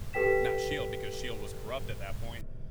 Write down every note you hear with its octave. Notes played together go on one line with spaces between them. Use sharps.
G4 A4 B4 G5 B6 E7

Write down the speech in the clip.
not Shield because Shield was corrupt at that point